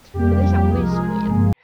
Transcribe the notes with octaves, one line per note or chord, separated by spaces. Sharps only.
F2 C3 G3 A#3 G4
C2 C3 F3 G#3 G#4
A#4
G#3 G#4
G1 G2 F3 A#3